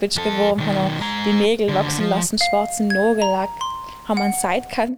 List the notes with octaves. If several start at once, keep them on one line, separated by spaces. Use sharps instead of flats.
F2 A4
B1 D#3
G#3 A#5
D#2 D3
F3
F5
G#6
A#5
C6
F#5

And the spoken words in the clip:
Bitch geworden, habe noch die Nägel wachsen lassen, schwarzen Nagellack, haben einen Sidecut